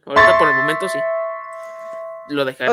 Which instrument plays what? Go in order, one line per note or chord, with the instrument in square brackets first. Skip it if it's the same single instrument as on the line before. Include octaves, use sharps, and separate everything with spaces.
[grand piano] E5 C6 C#6 A6